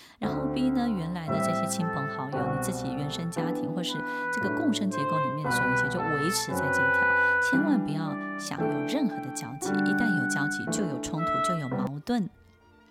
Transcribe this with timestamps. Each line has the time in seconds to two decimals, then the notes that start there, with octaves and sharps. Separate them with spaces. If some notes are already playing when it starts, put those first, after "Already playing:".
0.23 D2 D3 A3 C4
1.28 A2 G3 C4 G4 E5
1.80 A4
2.32 C2 B2 G3 C4 F#4 G4
2.84 A4
3.36 E3 B3 D4 G4
3.89 B4
4.41 A2 F#3 A3 D4
4.93 C5
5.44 C2 B2 G3 B3 B4
5.98 A4
6.49 F#2 F#3 C4 B4
7.53 E3 G3 D4
8.06 D5
8.58 E3 A3 D4 A4 G5
9.10 G5
9.62 D3 G3 D4 F#4 F#5
10.67 E3 A3 D4
11.19 E5
11.71 C3 G3 B3